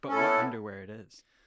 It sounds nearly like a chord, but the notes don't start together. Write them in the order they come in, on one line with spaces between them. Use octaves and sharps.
C#4 A4 E4 B3